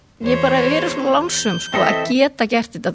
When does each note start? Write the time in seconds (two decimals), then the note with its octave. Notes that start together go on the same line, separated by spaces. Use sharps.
0.24 E2 C5 C#5
1.28 G6
1.74 E3 C4 A4 D#5 E5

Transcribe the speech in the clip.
ég bara verið svona lánsum sko að geta gert þetta.